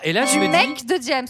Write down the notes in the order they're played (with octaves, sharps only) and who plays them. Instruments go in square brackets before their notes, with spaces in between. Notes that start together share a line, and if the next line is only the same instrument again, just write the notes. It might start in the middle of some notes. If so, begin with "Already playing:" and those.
[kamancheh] C4 C#6 [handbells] D5 G5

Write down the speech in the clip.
Et là, je Du me dis. mec de James.